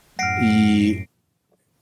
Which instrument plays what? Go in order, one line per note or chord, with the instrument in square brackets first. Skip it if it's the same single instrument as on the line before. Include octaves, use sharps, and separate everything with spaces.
[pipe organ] F#2 A2 [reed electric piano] F#5 F6 [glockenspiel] A#6 C7 D7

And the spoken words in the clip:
Y